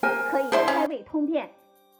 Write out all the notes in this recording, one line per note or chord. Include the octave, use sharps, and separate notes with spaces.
A#4 C5 G#5
D3 E4 C5 C6
C#4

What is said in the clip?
可以开胃通便。